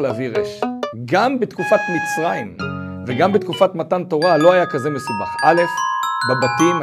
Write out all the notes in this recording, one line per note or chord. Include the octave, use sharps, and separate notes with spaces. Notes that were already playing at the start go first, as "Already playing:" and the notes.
E5
G#3
B3
D5
G#5
F#2 C#3 D#6 F6
G#2 C#4 G4
F#4
A#4 B5
G#6
D#6
A#5
G#6
B5
C6
E6
F#6
G#5
C#6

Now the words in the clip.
להעביר אש. גם בתקופת מצרים וגם בתקופת מתן תורה לא היה כזה מסובך. א', בבתים